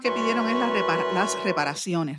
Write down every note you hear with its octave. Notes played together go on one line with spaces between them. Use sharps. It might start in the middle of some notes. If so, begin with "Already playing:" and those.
F#2 E3 G3 B4 C6 C#6